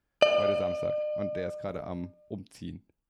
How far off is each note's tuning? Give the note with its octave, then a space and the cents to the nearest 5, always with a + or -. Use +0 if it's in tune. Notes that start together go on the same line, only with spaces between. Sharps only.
D5 +45